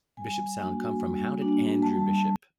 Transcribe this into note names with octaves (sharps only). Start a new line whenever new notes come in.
G3 G#5
A#3 D4 F#4
G3
A#3 D4 F#4
G3 A5